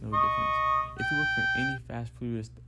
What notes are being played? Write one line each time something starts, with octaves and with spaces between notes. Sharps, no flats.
D#5 C#6
G5